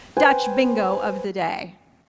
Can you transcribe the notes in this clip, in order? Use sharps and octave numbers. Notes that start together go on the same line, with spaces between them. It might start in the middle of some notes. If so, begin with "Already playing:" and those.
B4 C5 G5 G#5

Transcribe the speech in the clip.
Dutch bingo of the day.